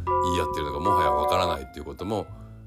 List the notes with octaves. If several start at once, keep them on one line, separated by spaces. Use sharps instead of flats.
F#4 C5 B5 D6
F#4 C5 B5 D6
D5 F#5
D5 F#5